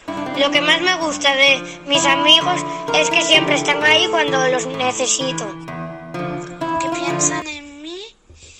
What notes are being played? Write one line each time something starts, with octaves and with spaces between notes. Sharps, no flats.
G2 E4
D4
C4
D4
F3
G2
F3
F2 E4
D3 F3
F2 A#4
E4
D3 F3 G4
G4
A4
A#4
A2 A4
E3
A2
E3
E2
D3 F3
E2 E4
E4
F4
D3 F3
F4